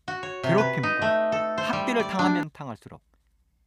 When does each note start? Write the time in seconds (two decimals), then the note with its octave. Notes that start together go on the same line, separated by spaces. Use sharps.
0.08 F#4
0.23 C#5
0.43 C3
0.58 B4
0.83 D#4
1.02 A3
1.32 A4
1.58 C5
1.73 G3
2.00 D5
2.19 D4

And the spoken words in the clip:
괴롭힘과 학대를 당하면 당할수록